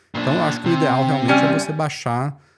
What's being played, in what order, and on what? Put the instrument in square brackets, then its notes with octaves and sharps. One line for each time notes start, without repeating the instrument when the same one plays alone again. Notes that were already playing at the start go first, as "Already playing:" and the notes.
[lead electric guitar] A#2 D4
C3
[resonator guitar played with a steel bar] G3 C#4 G#5